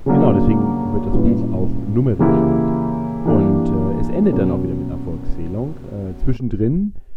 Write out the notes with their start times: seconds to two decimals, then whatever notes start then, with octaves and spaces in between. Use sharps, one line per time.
0.06 C#3 F#3 A#3 D4
1.13 A#2 G3 C#4 E4 B4
2.19 C#3 E3 A#3 E4 G4
3.26 E3 A#3 D4 G4
4.32 B2 F#3 C#4 F#4 A#4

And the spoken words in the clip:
Genau, deswegen wird das Buch auch Numeri genannt. Und äh, es endet dann auch wieder mit einer Volkszählung. Äh, zwischendrin